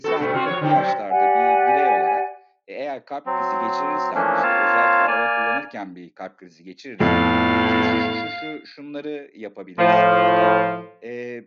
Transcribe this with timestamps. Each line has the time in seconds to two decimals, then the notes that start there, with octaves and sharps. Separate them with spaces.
0.04 B3 F#4 A4
0.20 G2 B2 A3
0.34 C3 F4 F#4
0.46 F3 C#5
0.61 D3 C4 G4
0.73 C3 F#3
1.09 G4 D5 F#5 G#5
3.26 F#3 C4
4.15 E3 F3 A3 A#3 C#4 D4
4.43 A#3 C4 F4 C#5 F5 A5
5.07 A#3 D5 G#5 F6
7.00 F2 A2 B3 F5
9.78 A2 F3